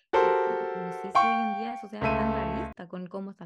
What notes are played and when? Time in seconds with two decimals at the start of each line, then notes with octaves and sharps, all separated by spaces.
0.13 F#4 G4 A4 A#4 C5
1.15 F5 G5 C#6 D7
2.01 C#2 A3 E5 D#7